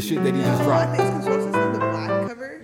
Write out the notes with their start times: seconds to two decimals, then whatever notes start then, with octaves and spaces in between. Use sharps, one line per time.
0.16 F#3
0.44 B2 D4
0.60 D4
0.71 B2 E4
0.99 G3 G4
1.26 G3 A4
1.53 A2 B4
1.81 A2 C5
2.08 G3 D5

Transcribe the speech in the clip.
shit that he just dropped? I think it's Control System, the black cover.